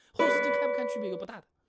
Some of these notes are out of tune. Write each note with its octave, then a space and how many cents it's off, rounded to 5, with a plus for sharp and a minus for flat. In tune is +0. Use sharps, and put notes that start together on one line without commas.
B4 +0 D5 -40